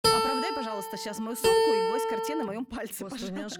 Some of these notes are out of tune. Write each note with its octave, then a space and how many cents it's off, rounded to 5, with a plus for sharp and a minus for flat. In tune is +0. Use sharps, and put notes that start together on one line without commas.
A4 +20
A4 +35